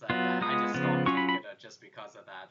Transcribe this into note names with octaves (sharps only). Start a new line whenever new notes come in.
F#3 B3 F4
G#3 B3 F4 D#6
C#3 F3 B3 F4
F#3 C#4 F4 C#6
B5
B5